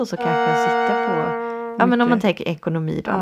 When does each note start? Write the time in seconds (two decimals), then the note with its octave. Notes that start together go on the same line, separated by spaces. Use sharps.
0.20 A#3 F#5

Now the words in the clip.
då så kanske jag sitter på Ja men om man tänker ekonomi då, Ja.